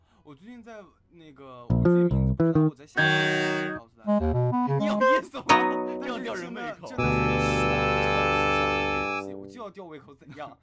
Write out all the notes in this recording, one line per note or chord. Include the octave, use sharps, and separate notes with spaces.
A#1
F3
C2
E3
D#3
D#3 F#3 D#4 F#4 G6 G#6
G#3
D#2
B2
B3
C#3
G#3
C5
F#3 B3 D#4 C#5 D#5
D2 G2 B2 A4 G#5 D6 E6